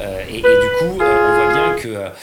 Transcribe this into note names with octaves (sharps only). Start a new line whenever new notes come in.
B4
F4 G#4